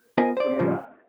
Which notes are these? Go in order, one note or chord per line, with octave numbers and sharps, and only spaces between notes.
B3 F4 A#4 C5 D#5 G#5
C5 D5
A2 C#3 F3 G3